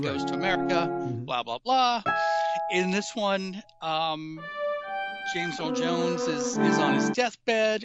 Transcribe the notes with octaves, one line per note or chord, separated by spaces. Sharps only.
D3 F#3 C#4 F4
E5 G#5
D5
G5
B3 C4
D3 G3 A3 E4 G5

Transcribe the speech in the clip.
Right. goes to America. Mhm. Blah blah blah. In this one, um, James Earl Jones is is on his deathbed,